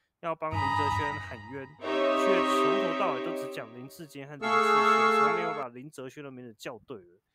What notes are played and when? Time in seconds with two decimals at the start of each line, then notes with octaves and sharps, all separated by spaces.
0.52 G2 G#5 A#5 B5 D#6
1.83 C4 D#4 G4 C#5 E5
4.42 A3 G#4 A4 F5 C#6 E6